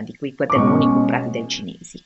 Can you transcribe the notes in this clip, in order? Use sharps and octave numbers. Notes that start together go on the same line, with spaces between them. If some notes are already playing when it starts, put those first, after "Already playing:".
D6
B2 G#3 C#4 C#6